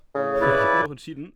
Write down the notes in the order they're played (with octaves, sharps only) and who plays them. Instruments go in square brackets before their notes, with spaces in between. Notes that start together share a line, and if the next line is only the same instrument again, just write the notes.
[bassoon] C#3
[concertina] E4 B4 D5